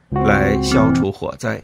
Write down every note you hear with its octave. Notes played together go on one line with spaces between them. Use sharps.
C#2 C4 F#4
F#1 B2 E3 C4